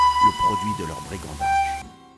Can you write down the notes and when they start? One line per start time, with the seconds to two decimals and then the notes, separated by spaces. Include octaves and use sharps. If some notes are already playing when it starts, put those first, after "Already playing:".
Already playing: B5
1.40 G5